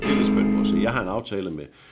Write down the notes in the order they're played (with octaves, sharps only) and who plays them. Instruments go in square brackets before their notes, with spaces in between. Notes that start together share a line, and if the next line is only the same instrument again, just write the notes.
[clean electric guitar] G#3 C4 D#4 G#4 A4